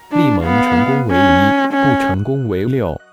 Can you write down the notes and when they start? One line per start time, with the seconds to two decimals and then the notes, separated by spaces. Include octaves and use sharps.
0.12 D4
0.43 B3 F5
1.11 C#4
1.73 C#4